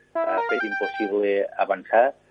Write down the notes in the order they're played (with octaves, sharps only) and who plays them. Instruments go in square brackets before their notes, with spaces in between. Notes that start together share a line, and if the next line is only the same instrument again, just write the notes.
[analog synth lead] E4
E4
A#4
F5
G5
G5
G5
G5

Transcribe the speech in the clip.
ha fet impossible avançar.